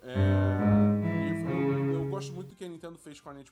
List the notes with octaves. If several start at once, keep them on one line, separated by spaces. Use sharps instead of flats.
G2
G#2
E3
C#3